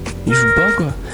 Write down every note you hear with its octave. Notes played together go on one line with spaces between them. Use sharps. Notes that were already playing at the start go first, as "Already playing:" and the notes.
A#4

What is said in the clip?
il joue pas quoi.